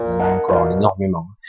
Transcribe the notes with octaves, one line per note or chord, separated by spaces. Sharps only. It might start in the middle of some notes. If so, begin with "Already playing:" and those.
Already playing: A#2
A#4 D#5 F#5 A5
B2 F4 A#4 D5 F5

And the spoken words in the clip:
il y en a encore énormément.